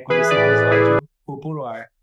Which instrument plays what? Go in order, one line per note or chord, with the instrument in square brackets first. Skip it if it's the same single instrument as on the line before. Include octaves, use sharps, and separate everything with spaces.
[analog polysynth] E3 G#4 B4
B4 D5
A2
A2
E4 G#4